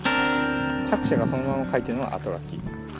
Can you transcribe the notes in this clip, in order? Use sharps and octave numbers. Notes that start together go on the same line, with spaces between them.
C4 D4 A#4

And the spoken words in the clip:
作者がそのまま書いてるのは後書き。